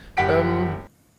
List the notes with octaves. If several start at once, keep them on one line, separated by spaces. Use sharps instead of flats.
F#1 G4 F#5 B6 D7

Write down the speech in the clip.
ähm,